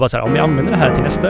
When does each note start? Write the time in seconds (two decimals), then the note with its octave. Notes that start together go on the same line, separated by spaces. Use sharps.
0.25 D#2 F#3 A#3
0.44 D#2
0.63 B3
0.80 D#2 F3 G#3
0.99 D#3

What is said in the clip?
bara så här, om vi använder det här till nästa